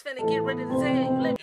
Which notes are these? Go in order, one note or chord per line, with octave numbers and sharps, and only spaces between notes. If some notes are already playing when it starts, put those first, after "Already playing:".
A2 E3 A3 A4
B3 B4
F2 C3 E3 C4 C5
C4 C5
C4 C5
A2 B3 B4